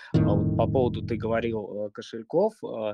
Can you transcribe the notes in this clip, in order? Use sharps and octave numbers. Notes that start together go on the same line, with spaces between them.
G1 F2 A2 D#3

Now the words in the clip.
А вот по поводу, ты говорил, э, кошельков,